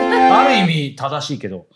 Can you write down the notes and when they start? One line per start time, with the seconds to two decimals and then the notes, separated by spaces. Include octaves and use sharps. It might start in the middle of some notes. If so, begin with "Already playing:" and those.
Already playing: C4 F4 A4
0.17 G5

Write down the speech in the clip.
ある意味正しいけど。